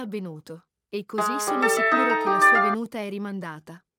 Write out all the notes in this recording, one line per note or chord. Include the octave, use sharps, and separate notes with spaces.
G#3
G3
A4
E5
D#4
A#5
G4
D5
F5